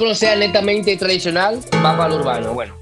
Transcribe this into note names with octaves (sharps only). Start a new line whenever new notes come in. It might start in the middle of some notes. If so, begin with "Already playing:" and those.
F4 B5
E3 A3 G#4 C#5